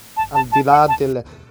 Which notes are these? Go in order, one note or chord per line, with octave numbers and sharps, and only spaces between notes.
A5
A5
A5
F#5
A5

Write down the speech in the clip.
al di là del,